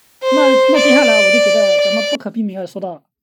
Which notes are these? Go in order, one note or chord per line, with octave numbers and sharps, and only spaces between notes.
C5
D5
D5